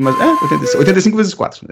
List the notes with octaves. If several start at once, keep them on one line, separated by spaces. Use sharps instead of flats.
C6
B4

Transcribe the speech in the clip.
Mas, é, 85, 85 vezes 4.